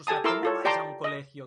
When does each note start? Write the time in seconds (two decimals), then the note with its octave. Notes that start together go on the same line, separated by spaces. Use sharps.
0.07 G4 A4 G#5 A5 D#6
0.24 E4 A4 A#4 C6 D6 E6
0.43 F4 A4 C#5
0.65 G4 D5 G5 A5 A#5 C6
1.04 D#5